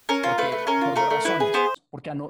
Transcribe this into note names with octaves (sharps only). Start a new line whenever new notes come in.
C#4 A#4
F4
A3 B4
A3
C#4 A#4
F4
A3 A#4
A3
E4 B4
G#4
B3 C5